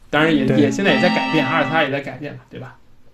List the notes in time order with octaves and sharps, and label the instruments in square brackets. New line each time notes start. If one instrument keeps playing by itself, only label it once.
[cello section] A3 [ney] C#4
[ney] C4 [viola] D5 E5 [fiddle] G5 A#5